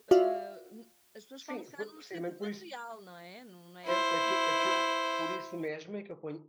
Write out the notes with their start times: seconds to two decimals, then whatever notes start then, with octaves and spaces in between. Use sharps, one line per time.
0.11 F4 F#4 D5 E5 F5
3.85 E4 C5